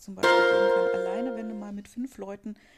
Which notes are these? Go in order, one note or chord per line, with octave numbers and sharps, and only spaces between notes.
F4 A#4 C5